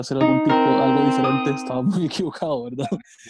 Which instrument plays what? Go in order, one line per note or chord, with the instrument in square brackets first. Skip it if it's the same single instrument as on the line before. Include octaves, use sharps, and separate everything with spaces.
[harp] D#4
[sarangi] C4 [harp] A#4
[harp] D#6